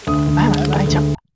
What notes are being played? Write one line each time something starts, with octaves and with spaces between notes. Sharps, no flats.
D2 D#6
D2
G#3
D3
D2